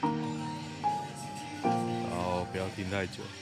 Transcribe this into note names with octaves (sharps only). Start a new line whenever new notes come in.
D#3 A#3 A#5
G#5
A#2 F3 A#3 G5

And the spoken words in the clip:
好，不要听太久，